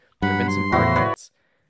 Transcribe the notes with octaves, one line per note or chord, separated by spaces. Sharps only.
G2 F#3 F#5 B5
C6
E2 A2 C#3 F3 E4 F#4
B4 C#5 D5